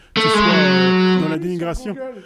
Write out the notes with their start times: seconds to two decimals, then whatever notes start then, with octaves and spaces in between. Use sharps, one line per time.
0.17 A3
0.34 G#3
0.50 F#3